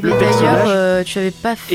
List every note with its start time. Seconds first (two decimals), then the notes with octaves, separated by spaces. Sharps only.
0.11 A#2 B4
0.28 A#4
0.35 F#3
0.43 D#5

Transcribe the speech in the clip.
Le d'ailleurs, personnage- euh, tu avais pas fait.